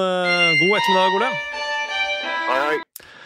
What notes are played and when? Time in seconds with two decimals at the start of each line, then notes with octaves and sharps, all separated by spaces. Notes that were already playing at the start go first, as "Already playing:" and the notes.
0.24 C7 F7
0.75 A#5 B5
1.19 D5
1.52 D5 A5
1.87 D5 G5
2.23 E4